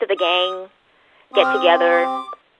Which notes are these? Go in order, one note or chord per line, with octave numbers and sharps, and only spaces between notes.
D#6
C4 G4 D#6
F6
D#6
D6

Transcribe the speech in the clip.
of the gang get together.